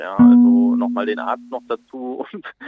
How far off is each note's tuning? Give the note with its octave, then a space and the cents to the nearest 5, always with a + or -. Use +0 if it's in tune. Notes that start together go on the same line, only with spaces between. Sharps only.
B3 -30